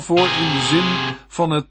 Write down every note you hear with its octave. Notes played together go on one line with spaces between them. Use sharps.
C3 G#4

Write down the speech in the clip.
voor in de zin van het